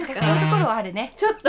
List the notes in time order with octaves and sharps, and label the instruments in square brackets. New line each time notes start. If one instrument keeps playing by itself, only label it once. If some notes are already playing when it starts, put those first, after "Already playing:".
[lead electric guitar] D#3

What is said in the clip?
なんかそういうところはあるね。ちょっと。